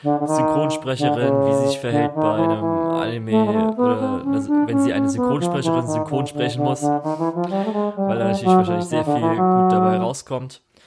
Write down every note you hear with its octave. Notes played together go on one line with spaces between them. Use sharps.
D3
D3
D#3
D3
C#3
D3
D#3
E3
E3
A3
G#3
A3
B3
C4
C#4
D4
C#4
C#4
B3
F3
E3
D#3
D3
D3
D3
D3
D#3
E3
F3
G3
A3
G#3
G3
F#3
G3
F#3
F3
D#3
D3
E3
F#3